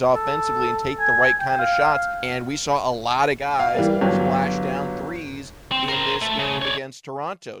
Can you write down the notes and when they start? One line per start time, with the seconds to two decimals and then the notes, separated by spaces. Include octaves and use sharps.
0.15 A4
0.99 G#5
1.40 G5
1.59 F5
3.59 F5
3.75 E3 G3 A#3
4.01 G1 F#3
5.72 C4
5.88 A#4 C5
6.22 A3
6.39 C#3
6.62 C#5 D5